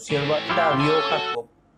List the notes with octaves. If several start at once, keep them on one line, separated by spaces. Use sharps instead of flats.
A2 E3
E4 F4 G4
A4 C#5 G#5
F#4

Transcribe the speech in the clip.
sierva y la dio Jacob